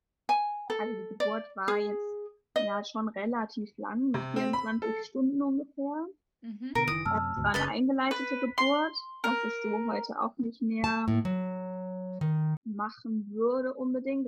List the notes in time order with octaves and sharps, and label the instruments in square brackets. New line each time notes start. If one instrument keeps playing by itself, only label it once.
[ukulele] G#5
A4
D5
G#4
D#5
[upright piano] C3
C4
B5
A4
[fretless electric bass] B2 D3 [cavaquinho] A#4 [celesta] A#6 D7
[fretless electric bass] F#1 D#3 E3 [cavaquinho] D#6
[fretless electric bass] F#2 C3 A3 [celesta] A5 E6 F6
[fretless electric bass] D2 G#2 B2
[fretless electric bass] F#1 C#3 [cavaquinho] B4 D#5 B5 [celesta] A6
[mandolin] B4
C6
A#4
[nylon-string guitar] A5
A2
F#3
D#3